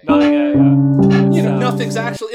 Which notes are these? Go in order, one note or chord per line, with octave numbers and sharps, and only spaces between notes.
D4
C#3
G3